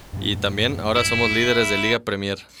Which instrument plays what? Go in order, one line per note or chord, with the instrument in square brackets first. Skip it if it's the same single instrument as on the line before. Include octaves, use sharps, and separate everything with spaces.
[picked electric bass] F#2 A2 G3
[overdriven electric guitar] E4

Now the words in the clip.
y también ahora somos líderes de Liga Premier.